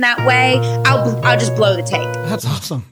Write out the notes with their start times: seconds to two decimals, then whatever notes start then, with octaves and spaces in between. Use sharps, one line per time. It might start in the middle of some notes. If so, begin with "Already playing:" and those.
0.17 A#2 A#4
0.53 A#2
0.87 B2
1.22 B2 C#5
1.57 A#2
1.92 A#2 B4